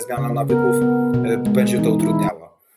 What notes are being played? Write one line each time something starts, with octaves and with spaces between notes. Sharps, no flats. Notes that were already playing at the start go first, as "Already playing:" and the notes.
Already playing: B4
C#3
B3 A#4
B3
B2
G#3
E3 D#4
E4
E3